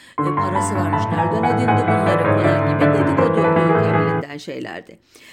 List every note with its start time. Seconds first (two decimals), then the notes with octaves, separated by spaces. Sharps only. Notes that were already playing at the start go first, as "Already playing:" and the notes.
0.18 D3 C6
0.27 C#6
0.37 G2 A#5 C6
0.55 G2 A5 B5
0.75 G2
0.93 A2 A5 B5
1.12 E3
1.18 G#5 A#5
1.30 E3
1.43 F#5 G#5
1.50 A2
1.68 G#2 F#5 G#5
1.87 E3 E5 F#5
2.06 E3 D5 E5
2.24 G#2 C#5 D#5
2.44 D3 D5 E5
2.62 D3
2.81 D3 D5 E5
2.99 F#2
3.18 E3 A#4 C5
3.37 E3
3.44 A4 B4
3.56 E3
3.68 G#4 A#4
3.75 A2
3.93 E3 G#4